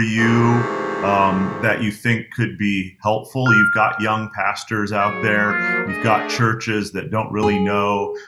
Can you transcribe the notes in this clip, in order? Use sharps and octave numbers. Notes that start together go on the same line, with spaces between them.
G#2 C3 E3 F3 G3 A3
F6
G#2 F#3 G#3 C#5
F3 F#3 A#3 F4
A3 D4 G#4 D#5
G#4